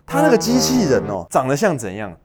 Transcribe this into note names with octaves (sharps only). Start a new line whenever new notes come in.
E3
D#2
D3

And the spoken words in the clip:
他那个机器人哦，长得像怎样？